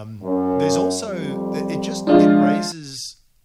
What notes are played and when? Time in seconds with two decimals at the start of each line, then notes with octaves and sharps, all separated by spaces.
0.23 F#2
1.01 F2 G3
2.07 F3 G#3 D4 F4